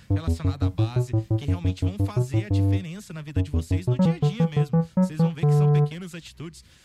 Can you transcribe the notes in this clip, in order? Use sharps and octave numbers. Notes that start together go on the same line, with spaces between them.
G2
E2
F#2
F#2
A2
B2
A2
A2
F#2
F#2
F#2
G2
B2
A2
G2
F#2
E2
F#2
B2
F#3
E3
D3
E3
D3
E3
F#3
E3
D3